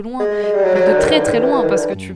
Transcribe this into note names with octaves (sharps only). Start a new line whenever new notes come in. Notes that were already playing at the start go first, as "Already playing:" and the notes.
G#3
G#3
G3
F#3
F#3
D3
D#3
E3
D3
D#3
E3
E3
D#3
D3